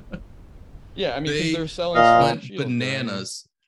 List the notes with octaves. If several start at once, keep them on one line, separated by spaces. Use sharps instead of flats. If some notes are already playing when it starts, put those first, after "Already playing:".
A#2 D#5 F5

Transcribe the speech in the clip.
yeah, I mean, They are selling Sword went Shield bananas.